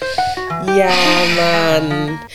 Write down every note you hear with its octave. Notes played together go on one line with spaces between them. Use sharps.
C5
F#5
F#4
E3
G4
B3
D#4
E3
G#3
C#3
F3
A#3